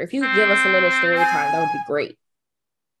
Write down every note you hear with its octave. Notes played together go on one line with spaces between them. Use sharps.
C4
G#5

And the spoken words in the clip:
If you could give us a little story time, that would be great.